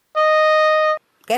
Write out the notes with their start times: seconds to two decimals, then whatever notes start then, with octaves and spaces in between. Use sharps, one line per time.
0.17 D#5